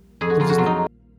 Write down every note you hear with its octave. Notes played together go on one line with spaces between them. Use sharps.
F2 G#4
F#4
F2 F4
F#4
F#3 F4
D#4